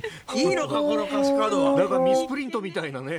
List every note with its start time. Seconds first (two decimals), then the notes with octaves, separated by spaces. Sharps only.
0.30 C4
0.70 D4
1.10 C#4
1.50 C#4
1.90 C4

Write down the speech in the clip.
いいのか、この歌詞カードは。なんかミスプリントみたいなね。